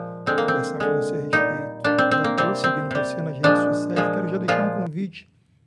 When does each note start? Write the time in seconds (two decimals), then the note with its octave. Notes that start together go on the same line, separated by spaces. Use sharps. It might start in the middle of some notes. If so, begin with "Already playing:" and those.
Already playing: A#2 F3 G#3
0.26 D3 G#3 C4
0.38 A#3
0.48 C4
0.80 D3 G#3
1.33 A#2 G3 D#4
1.84 A#2 G3 D4
1.98 C4
2.11 C4
2.24 A#3
2.38 C3 G3 C4
2.64 C4
2.91 C3 G3
3.43 A#2 F3 G#3 D4
3.96 A#2 F3 G#3
4.48 A#2 F3 G#3 F4